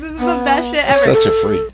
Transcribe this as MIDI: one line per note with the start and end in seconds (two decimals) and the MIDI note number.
0.19 0.71 59
0.86 1.05 73
1.13 1.63 69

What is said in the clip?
"This is the best shit ever." Such a freak